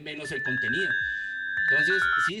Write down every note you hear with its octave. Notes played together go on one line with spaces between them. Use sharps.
A6
A6
G#6
G#6
G6
G6
G#6
A6
A6
G#6
F#6
F6
E6